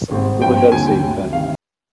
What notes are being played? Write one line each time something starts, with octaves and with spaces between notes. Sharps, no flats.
G#1 G#2 G3 C4
G2 F3 C4 G5
G5
D#2 D3 G3 G#5
G5
D2 C3 G3
C3 D#3 F5